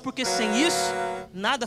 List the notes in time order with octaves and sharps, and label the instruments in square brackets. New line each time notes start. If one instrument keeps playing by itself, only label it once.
[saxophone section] F#3 A#3 B4 F5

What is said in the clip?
porque sem isso, nada